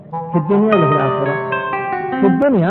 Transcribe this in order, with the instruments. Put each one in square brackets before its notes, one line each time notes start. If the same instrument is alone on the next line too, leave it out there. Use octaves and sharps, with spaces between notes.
[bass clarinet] E3
F3
D3
[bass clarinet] C3 [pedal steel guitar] D#5
[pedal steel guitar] D#5
D5
C#5
C5
G4
F#4
C4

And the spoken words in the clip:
في الدنيا ولا في الآخرة؟ في الدنيا.